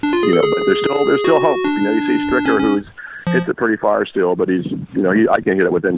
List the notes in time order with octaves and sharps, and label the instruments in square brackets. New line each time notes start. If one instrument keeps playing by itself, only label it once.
[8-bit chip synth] D4
F4
G#4
A4
G#4
F#4
D4
C#4
C#4
F3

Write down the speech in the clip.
you know, but there's still there's still hope. You know, you see Stricker who's hits it pretty far still, but he's you know he I can hit it within